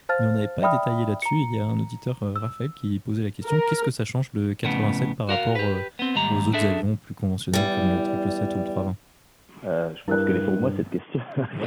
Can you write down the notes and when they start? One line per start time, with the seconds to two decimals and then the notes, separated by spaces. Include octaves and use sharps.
0.09 C5 F5 A5 F6 A6
0.62 D5 E5 G5 B5 D#6 F6
1.22 A#5 C#7
2.36 E6
3.45 A#4
4.64 F2 A2 C#3 B3
5.29 F#4 A#4 F5
5.55 G4 B4
5.99 B3 C4
6.15 D#2 G#2 G3 A#5
6.53 D4 G#4 A4 E5
7.53 E2 G3
10.08 G2 E4 A#4 F#6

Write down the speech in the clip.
mais on n'avait pas détaillé là-dessus. Il y a un auditeur, Raphaël, qui posait la question qu'est-ce que ça change le 87 par rapport aux autres avions plus conventionnels comme le 777 ou le 320 euh, je pense qu'elle est pour moi cette question.